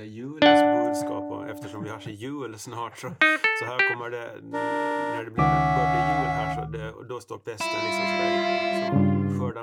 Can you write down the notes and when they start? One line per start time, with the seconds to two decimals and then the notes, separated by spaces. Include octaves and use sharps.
0.42 D4 F#5
3.22 D#4
3.44 A4
3.79 G4
4.53 D4 A#4
5.38 C#2 D#3 C#4 E5 F#5 D6
7.61 G3 E4 F4
8.92 G2 C#3